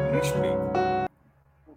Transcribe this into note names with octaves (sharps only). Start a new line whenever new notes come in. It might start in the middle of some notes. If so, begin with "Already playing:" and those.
Already playing: D2 C#3 F#3 C#4 C#5
B4
G#2 F#3 C#4
F#4